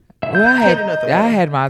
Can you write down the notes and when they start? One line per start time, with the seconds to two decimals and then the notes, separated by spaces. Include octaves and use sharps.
0.23 E5
0.35 G6
0.46 G6
0.58 A#5
0.70 D#5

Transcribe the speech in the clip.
Well, I Can't had I had my